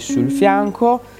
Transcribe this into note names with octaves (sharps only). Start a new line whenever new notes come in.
C#4